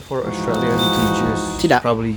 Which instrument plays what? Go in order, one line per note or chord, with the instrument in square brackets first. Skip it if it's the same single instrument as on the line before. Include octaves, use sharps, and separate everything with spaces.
[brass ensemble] G#2 E3 F3 D#4 F#4